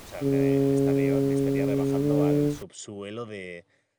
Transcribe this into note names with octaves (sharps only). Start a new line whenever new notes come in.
C#3
D3